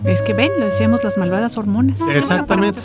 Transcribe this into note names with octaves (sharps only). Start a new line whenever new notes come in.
C#5
E4
C#4
D4
E4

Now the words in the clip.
Es que ven, lo decíamos las malvadas hormonas. Exactamente.